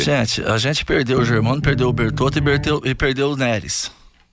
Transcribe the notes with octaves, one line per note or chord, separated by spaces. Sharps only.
A1 D3 G3 A#3
G#1 A#2 D3 G3
F#1 B1 D3